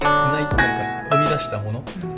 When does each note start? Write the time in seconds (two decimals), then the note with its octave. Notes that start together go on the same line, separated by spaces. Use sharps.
0.01 D3 F#3 D4
0.58 F#4 G#5 G#6 A#6
1.11 E5